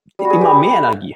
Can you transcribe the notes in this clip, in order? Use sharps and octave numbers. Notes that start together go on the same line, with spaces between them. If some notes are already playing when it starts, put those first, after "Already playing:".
G3
F#4
G#4
B4
G4